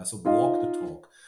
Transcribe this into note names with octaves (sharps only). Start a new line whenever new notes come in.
D#4 F4 D#5 F5